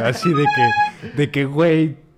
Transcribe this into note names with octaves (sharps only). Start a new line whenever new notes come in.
E6
D#6
G#5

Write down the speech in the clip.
Así de que, de que, güey,